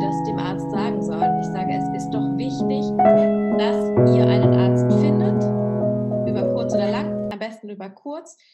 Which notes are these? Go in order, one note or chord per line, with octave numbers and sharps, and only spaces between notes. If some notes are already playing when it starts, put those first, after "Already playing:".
Already playing: C#3 E3 G#5 A#5
C#3
G#3
E3 F#5
C#3
C#3
G#3
F#5
G#3 E5
G#3
B2
B2
G#3
G#3
B2 D#5
D#5
B2
B4
C#5
G#3 D#5